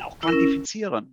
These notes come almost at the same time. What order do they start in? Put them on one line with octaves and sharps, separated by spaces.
E4 A#4 C#4